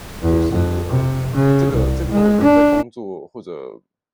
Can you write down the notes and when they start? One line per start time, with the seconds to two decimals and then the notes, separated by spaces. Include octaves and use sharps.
0.23 E2
0.53 F2
0.89 C3
1.34 C#3
1.74 C2
2.11 G#3
2.42 D4